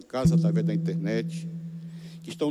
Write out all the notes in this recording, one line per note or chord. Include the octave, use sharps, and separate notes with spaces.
E3 F3